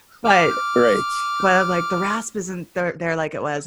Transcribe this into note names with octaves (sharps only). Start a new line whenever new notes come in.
D6 F6